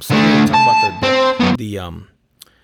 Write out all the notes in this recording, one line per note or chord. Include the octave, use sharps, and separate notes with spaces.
D3 A3
A5
C4
F#2 B3